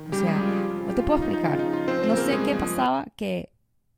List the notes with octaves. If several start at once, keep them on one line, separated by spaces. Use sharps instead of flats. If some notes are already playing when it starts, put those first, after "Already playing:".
Already playing: D#3
C#3 G3 G4
G#3 G#4
F2
F4
F3
C#3
G4
C#2 F4
D#4
F3 D#4
D#4
C#3 F4
D#4
F3
F4
F3 C4 C5
C4 C5
C#3
A#3 A#4
G2 G#3 G#4
F3